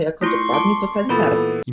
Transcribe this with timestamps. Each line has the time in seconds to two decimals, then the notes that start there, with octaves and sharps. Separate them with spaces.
0.21 A3 E4 F4 C6 C#6
0.54 A5 D6
1.09 A#2 E3 B3 F4 A4 B5 A6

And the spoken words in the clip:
jako dokładnie totalitarne. I